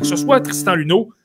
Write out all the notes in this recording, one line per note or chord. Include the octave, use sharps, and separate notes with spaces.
D3
D3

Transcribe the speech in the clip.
Que ce soit Tristan Luneau,